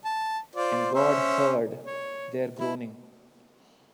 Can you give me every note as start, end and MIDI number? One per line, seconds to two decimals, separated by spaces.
0.05 0.38 81
0.55 0.90 65
0.55 0.90 72
0.55 0.90 74
0.95 1.56 61
0.95 1.56 72
0.95 1.56 76
1.86 2.33 73
2.59 2.74 64